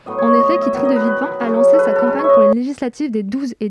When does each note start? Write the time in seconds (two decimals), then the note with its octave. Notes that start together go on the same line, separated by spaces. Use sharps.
0.06 A2 F#3 B3 D#5
0.18 C#5
0.40 D#5
0.51 D#5
0.62 E5
0.73 D#3 F#3 B3 D#5
0.85 D#5
0.96 B4
1.07 B4
1.40 C#3 F#3 C#4
1.73 A4
1.79 B4
1.85 A4
1.96 A4
2.07 C#3 G#3 C#4 A4
2.18 C#5
2.24 E5
2.29 D#5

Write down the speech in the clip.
En effet, Kitry de Villepin a lancé sa campagne pour les législatives des 12 et